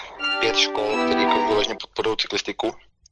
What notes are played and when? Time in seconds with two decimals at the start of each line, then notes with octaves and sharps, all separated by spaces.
0.20 D4 G4 F6
0.90 B3 E4 G4 E6
1.26 A#5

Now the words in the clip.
pět škol, které jako vyloženě podporují cyklistiku.